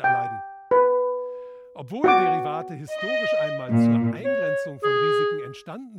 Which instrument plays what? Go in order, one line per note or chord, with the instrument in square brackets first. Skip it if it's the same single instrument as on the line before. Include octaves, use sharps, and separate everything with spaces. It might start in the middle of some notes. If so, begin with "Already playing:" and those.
[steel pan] G5
B4
F#4 F#5 D6
[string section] D#5
A#2
[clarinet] C#5
G#4